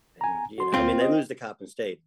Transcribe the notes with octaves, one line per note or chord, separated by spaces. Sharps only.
G#5 A#5
F#4 C6
D2 C4 F4 C6
D#5 G5